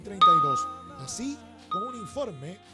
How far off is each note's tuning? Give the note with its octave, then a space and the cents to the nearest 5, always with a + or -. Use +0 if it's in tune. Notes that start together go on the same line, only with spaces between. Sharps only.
D#6 -5
D#6 +0